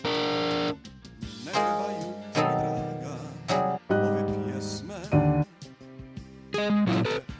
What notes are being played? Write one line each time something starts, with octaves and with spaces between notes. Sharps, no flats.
D4 A#4
G#3 F4 G#4 A#4 C5
B2 D#3 F#3 C4 D#4 A4
C3 F#3 G3 G#4
G#2 G3 G4 D#5 F#6
D#2 D3 D5 D#7
G#4 D#5
G#3
A#2 F#3 C#4 E4 F4
A4 B4